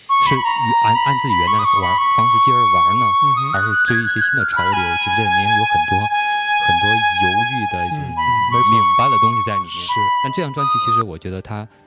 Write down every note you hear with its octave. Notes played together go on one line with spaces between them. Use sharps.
C#6
B5
B5
A#5
A#5
B5
B5
C#6
D#6
C#6
B5
C#6
D#6
F#6
F#6
G#6
G#6
F#6
F6
B5
G#5
G#5
B5
C#6
B5
D#6